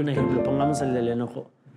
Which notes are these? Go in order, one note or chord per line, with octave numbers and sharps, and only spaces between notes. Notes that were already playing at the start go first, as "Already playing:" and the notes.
F2 F3 A3 C4 C5
D5
F5
G5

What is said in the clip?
Un ejemplo, pongamos el del enojo.